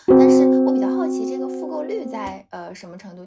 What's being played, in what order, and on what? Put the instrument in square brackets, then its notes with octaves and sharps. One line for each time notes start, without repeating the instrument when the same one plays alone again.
[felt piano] C4 F#4